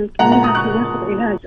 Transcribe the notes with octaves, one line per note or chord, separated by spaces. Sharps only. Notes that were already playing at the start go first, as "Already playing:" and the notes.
A#2 G#3 F#5 A#5
F#5 A#5
A#5 D#6
C#6 F#6